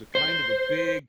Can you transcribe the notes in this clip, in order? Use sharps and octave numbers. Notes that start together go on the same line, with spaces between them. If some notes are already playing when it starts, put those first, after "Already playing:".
C5